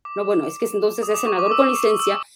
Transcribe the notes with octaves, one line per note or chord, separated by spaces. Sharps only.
D6
D#6
D6
C#6
D6
E6
E6